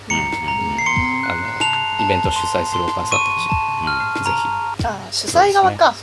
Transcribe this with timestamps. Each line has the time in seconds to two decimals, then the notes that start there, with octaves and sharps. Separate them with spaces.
0.10 A#5 C#7
0.48 A#5
0.79 C7
0.86 C6 C#7
1.23 F#6
1.61 A5 F7
1.99 A5
2.36 C6
2.74 C6
3.11 C#6 D#7
3.50 A5
3.87 F6
4.26 A#5